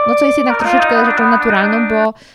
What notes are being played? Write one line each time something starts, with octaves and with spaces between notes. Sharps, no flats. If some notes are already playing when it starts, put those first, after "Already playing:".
Already playing: D5
A#4
D#4
F4
D#4
B3
D4
B3
D4
D#4
D4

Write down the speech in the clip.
No co jest jednak troszeczkę rzeczą naturalną, bo